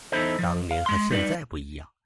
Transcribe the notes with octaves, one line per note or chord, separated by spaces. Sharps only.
E2 D#4 E4 A4 C5
F3
F5
G#3 C6
G3 D#4 B4 D5